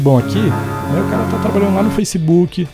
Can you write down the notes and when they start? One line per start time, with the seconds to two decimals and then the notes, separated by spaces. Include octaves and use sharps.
0.19 G#2 C#3
0.35 F#1
0.51 F2
0.67 G#3
0.82 F#2 C#3
0.98 F#1
1.14 F2
1.29 G#3
1.46 F#3
1.61 F2
1.76 C#3